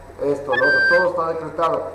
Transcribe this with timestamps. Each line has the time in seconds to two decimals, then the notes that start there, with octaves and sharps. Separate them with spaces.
0.51 G#5
0.56 A6
0.62 G6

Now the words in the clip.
esto, lo otro, todo está decretado.